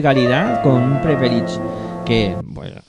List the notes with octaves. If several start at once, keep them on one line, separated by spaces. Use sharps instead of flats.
C#5
D5
D#5
E5
A2 F5
A2
E5
F3 E5
D#5
F3
A2
A2
F3
F3